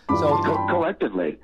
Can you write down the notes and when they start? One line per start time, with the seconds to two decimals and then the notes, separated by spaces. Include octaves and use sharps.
0.09 G2 E3 G3 D4 F4 B5 D6
0.31 A5 C6
0.54 G5 B5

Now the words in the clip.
So, Co- collectively.